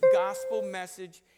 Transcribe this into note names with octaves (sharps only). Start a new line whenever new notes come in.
C5